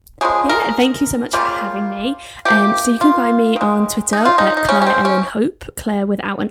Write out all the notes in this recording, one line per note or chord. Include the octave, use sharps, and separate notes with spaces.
C#3 F3 G#3 G#4
A#4
C#3 G3 A#3 F4
C3 F3 A#3 G4
F4
D#3 G#3
D#4
F4
D#4
D#4
C#3 G#3 C#4
C#4
C4
C#4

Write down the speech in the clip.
Yeah, thank you so much for having me. Um, so you can find me on Twitter at Claire Ellen Hope, Claire without an